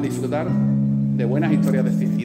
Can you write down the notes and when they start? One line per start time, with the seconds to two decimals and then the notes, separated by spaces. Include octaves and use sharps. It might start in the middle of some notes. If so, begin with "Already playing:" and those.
Already playing: B2 F#3 B3 F#4
0.48 C#3 G#3 C#4
1.45 E3 G#3 C#4